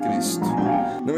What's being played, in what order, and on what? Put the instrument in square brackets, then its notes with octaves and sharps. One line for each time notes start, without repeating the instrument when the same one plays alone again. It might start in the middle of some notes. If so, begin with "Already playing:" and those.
Already playing: [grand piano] F5 G#5
[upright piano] F3
F3
[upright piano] A#1 [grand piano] A#5
[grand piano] G#5
[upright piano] A#1 [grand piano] G5
[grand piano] F5 G#5